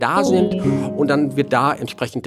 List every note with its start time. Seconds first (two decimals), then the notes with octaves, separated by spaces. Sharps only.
0.17 C#4
0.26 G#2 F#3 B3 D#4
0.39 G#3
0.51 F#3
0.64 G#2 C#3 F#3 D#4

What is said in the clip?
da sind und dann wird da entsprechend